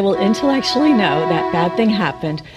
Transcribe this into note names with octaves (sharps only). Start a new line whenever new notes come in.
E4 F#4